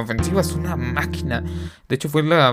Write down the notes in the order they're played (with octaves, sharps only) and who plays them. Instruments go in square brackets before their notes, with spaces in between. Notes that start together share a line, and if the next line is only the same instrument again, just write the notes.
[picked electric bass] E2 D#3 F3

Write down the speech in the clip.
ofensiva es una máquina, de hecho fue la